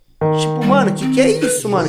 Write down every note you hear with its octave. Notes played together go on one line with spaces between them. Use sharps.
D#3
G3
C4
B4